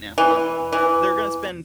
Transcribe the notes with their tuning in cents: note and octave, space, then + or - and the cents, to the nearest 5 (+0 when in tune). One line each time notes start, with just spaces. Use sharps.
E3 -5
E3 +10